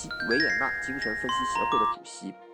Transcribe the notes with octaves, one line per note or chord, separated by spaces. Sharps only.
F6
G6
G#6
A#6
C7
A#6
C6
A#5
D6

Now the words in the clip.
维也纳精神分析协会的主席，